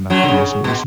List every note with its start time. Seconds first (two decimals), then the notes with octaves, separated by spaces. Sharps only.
0.10 F#2 F#3
0.23 D3
0.28 C#3
0.64 B2